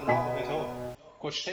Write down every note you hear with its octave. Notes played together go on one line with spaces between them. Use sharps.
B2 G#5 B6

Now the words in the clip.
راه تو کشته